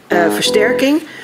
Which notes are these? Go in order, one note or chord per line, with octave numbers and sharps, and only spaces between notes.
G#2
F1 B4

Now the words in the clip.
versterking.